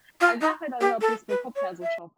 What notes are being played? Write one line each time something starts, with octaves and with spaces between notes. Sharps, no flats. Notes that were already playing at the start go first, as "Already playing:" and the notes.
F4
D#4
G4
A4
B4
C#5
E5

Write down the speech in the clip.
Weiß halt nicht, ob ich vom Kopf her so schaffe.